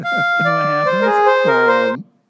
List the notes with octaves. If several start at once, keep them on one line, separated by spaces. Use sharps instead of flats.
F5
D5
C5
A#4
G#4
C5
A#4
C5